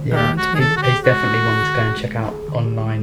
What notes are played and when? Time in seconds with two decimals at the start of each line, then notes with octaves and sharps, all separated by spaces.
0.15 G4
0.37 F#4
0.55 G#4
0.60 A4
0.77 F#4
0.82 G4
1.04 F#4